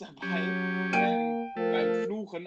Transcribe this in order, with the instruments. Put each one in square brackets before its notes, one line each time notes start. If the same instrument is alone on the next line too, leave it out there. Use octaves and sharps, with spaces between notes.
[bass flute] F#3 [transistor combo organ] C#4 G4
[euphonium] A#3 [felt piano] G5 D7 D#7
[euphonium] F3 [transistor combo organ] A3 [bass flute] A#4